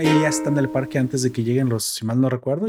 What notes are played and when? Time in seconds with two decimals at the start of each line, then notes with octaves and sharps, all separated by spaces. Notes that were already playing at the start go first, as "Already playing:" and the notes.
0.04 D#4 A4 A#4 C5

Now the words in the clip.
Ella ya está en el parque antes de que lleguen los, si mal no recuerdo,